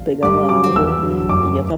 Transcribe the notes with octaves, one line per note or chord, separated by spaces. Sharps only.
G2 D6
F#3 D6
E2 E6
D3 F#3
F#2 D6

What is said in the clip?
pegava água ia pra